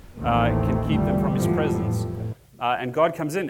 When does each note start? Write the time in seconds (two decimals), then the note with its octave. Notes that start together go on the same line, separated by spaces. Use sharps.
0.19 A1 D#2 D#3 E3 A3 C4
0.92 A#1 F2 D3 E3 G3 A3
1.36 F2 G#2 E3 F3 G3 B3
1.80 A2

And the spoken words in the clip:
uh, can keep them from his presence. Uh, and God comes in.